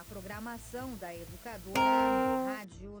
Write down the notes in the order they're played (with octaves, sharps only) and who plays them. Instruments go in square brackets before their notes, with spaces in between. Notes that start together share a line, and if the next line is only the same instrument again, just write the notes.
[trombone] C4 [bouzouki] A#4